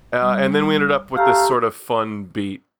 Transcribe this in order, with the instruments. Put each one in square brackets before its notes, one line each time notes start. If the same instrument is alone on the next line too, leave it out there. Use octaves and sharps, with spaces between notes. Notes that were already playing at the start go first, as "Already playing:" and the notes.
[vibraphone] G3
[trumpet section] A3 F5 A#5 [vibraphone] G4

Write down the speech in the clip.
Uh, and then we ended up with this sort of fun beat